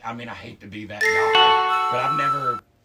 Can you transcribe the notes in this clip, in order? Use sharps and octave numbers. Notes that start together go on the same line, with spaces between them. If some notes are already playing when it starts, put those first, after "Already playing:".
A4 A6 A#6 C7
F#4 A5
E6